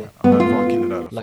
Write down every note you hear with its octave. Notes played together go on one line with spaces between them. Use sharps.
B3
A3
F4